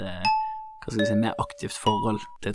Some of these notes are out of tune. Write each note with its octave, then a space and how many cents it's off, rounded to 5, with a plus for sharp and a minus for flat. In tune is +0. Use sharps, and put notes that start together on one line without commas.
A5 -20
D5 -35
B5 -35